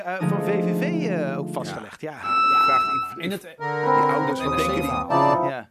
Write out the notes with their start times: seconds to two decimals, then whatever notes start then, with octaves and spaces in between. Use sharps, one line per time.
0.20 D3 F3 G#3 A3 D#4 D#6
2.27 E6
3.60 D3 A#4
3.83 C4 B4
4.40 D#2 D#6
5.10 C#3 F3 D#4 E4 D5 A5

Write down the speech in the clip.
eh, van VVV eh, ook vastgelegd. Ja, ja, vraag die, in het, die ouders, dat wat denken die? Ja. ja.